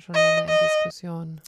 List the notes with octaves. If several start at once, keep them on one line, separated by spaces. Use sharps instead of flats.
D#5
D#5